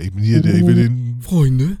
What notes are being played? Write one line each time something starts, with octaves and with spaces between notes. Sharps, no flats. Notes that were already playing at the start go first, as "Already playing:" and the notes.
D#3
E3
F3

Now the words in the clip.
Ich bin hier, der, ich will den, Freunde.